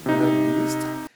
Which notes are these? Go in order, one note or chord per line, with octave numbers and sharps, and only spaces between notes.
C3 D#4